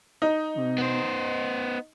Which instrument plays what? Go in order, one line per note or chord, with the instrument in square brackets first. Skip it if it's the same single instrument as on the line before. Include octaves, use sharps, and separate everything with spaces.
[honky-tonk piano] D#4
[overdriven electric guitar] B3 C5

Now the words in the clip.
嗯，